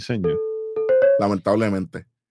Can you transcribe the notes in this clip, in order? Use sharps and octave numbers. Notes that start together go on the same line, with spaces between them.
A4
A4
C5
C#5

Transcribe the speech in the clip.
señor. Lamentablemente.